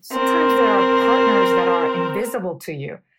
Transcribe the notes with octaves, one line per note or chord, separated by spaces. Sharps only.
C4 A#4